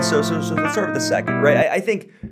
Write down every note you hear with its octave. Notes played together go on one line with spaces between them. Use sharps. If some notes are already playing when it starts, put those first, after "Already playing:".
Already playing: A2 F3 A3
D#4
D4
D#4
B2 G3 E4